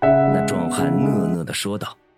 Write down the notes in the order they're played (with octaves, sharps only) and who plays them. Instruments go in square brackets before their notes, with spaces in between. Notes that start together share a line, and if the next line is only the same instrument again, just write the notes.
[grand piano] C#3 E5 F#5
G#3
B3
C#3
G#3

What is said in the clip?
那壮汉讷讷的说道